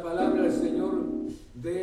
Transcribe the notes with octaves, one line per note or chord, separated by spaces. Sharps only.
A#3 B3 C#4 D#4 F4 G4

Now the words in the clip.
palabra del Señor de